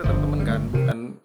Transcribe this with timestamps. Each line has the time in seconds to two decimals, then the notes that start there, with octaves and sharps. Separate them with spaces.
0.04 G1 G2 D3 F3
0.39 G3
0.48 A3
0.74 C3 D#3